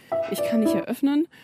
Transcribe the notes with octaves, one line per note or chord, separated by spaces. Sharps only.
E5
D5
E4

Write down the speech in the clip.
ich kann nicht eröffnen.